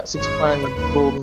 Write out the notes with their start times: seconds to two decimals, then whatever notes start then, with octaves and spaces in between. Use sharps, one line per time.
0.16 G#1 F#2 D#3 G#3 C#5
0.47 B4
0.77 D#2 C#3 F#3 B4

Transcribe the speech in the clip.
Six point two